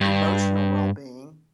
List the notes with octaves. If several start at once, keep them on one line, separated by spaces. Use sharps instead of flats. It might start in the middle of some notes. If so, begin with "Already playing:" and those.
G2